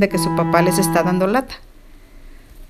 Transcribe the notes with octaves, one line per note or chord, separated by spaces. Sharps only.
E3 E4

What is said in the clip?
de que su papá les está dando lata.